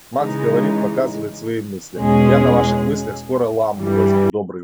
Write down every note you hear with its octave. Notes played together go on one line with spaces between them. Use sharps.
C#3 E3 G#3 D#4
E2 B2 G#3 C#4 G#4
G2 E3 G3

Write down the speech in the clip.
Макс говорит, показывает свои мысли. Я на ваших мыслях скоро ламбу возьму, добрый